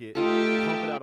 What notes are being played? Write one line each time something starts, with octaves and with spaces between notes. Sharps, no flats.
A3 D#4 F4 G4 A4 E5